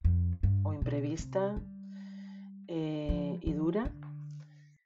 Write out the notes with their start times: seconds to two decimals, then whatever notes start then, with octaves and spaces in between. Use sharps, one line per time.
0.04 F2
0.43 G2
0.82 B2
1.19 C3
1.57 G3
3.09 F3
3.47 F3
3.85 D3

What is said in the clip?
o imprevista eh, y dura,